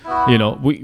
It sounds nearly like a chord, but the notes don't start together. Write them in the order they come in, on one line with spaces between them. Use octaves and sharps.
E4 B3 F#4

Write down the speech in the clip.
You know, we,